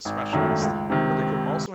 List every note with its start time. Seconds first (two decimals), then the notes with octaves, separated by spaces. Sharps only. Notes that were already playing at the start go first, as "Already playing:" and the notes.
0.05 G#1
0.33 F#2 D#3 F#3 A3
0.62 C#2
0.90 C3 D#3